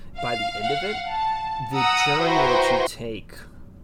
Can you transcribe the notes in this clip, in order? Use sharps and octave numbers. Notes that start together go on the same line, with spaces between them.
F5
F5 F#5
A5
F#5 A#5 D#6 E6
E4 F#4 B4 C5 G5 A#5